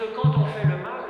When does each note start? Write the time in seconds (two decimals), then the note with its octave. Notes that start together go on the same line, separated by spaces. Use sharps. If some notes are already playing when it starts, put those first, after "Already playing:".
0.24 D3
0.36 D3
0.64 D3